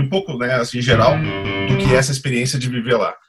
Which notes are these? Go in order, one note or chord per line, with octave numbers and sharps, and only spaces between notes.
A2
D#3
G2
G2
G3
E1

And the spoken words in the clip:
um pouco, né, assim, em geral, do que é essa experiência de viver lá.